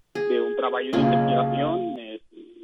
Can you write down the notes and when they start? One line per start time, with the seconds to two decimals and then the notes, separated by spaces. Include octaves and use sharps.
0.15 G#4
0.93 B1 C#3 A#3 F4 G#4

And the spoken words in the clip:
de un trabajo de investigación de